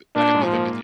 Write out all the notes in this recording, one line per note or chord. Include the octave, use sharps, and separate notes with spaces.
A#2 A#3 D4
G#2 G#3
F3
A#2 A#3